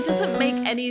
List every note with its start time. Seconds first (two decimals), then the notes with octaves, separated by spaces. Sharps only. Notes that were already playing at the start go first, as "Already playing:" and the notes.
Already playing: B4
0.09 F#3
0.34 B3